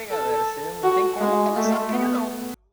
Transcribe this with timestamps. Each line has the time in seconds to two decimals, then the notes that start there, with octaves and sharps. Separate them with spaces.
0.10 A4
0.83 F#4
1.20 G#3
1.57 A3
1.93 B3